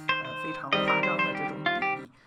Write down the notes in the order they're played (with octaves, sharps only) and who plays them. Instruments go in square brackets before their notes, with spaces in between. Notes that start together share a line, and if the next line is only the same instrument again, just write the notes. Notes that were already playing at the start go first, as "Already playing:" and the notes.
Already playing: [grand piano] D#3
[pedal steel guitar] C5
C5
[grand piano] D#3 G3 C4 [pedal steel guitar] D#5
[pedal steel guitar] A#4
C5
C5
G4
F4
G4